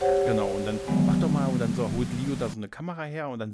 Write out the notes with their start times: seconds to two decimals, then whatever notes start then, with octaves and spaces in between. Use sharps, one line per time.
0.01 G4 C5 C#5 F#5
0.87 D3 D#3 F#3 G#3 B3